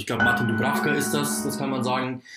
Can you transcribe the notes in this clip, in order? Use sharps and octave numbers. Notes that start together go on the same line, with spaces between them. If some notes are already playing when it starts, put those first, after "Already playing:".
G#3 F#6
A2
F#4
A2
D#4
G#3
D#4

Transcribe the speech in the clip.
Ich glaube, Martin Dubravka ist das, das kann man sagen.